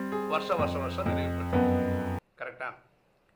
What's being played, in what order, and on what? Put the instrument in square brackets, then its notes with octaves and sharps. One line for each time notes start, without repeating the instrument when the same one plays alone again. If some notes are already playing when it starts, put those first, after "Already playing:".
Already playing: [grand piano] G3 [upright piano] C4
[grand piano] G#4
F2
F2
[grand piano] F#2 [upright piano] B3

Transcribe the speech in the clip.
வருஷ வருஷம் வருஷம் நினைவுபடுத்துகிறோம் கரெக்டாக